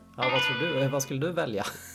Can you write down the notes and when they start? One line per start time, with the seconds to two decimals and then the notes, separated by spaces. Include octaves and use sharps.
0.23 D4
0.29 D#4
0.36 B4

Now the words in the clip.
Ja, vad tror du? Eh, Vad skulle du välja?